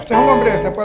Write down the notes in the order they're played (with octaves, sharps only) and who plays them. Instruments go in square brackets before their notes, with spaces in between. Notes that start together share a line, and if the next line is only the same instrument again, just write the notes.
[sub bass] G#1 [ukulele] E4 A5 B5 [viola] G#4 D5